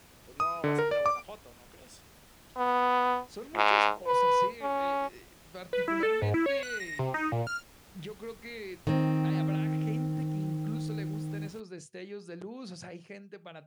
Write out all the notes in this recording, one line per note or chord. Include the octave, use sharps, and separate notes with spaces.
D#6
D3
A#4
D5
D6
B3
G#2
B4
C#4
B4
E4
A4
G#2
E4
C#5
F#6
A#6
C3
D#4
A#2
F6
D#3 C4